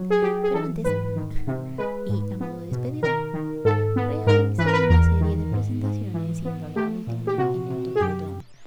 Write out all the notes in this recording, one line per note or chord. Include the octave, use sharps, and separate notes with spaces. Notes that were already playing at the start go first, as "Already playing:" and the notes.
Already playing: F#3
G#4
F#3 G4
G#4
E3 A4
G#2 B4
D#3
C3
G#3 B4
G#2
B3
B2
D#3 A#4
D#3
G#2 A4
B3
G#2 A#4
E3 B4
A#4
B4
E2 A#4
D#3
G#2
G#2
E3
B3
A3 G4
A#2
G4
C3 F#4
C3
G#4
F#2 G4